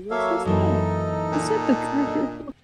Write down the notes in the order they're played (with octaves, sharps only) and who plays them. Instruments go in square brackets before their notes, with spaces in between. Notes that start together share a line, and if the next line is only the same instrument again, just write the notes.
[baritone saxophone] F#3 [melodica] A#3 A4 F5 [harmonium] C#5 E5
[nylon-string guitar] F#2 E3 A#3 [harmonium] D#4 A4 [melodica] D#5
[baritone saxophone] A#2
[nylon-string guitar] D4